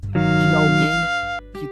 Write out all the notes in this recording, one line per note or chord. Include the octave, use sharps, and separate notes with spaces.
D#3 F#3 F5